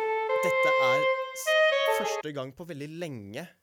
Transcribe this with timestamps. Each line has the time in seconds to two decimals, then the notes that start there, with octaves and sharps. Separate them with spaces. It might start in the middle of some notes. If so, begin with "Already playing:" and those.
Already playing: A4
0.29 C5
1.47 D#5
1.72 C#5
1.87 A4
2.04 G#4